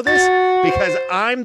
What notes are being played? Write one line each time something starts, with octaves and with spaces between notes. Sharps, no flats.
F#4 A6
C5